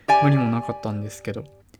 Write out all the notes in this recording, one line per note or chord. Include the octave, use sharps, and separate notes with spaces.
G4 D5 G#5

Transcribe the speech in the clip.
無理もなかったんですけど。